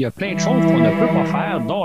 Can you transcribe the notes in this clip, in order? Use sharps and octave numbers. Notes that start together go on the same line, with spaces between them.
E3 G3 E4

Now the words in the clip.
y a plein de choses qu'on ne peut pas faire, dont